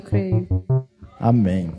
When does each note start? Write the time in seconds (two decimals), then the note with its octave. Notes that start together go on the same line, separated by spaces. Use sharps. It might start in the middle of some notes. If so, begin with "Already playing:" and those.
0.12 G#2
0.32 A2
0.50 F#2
0.69 C3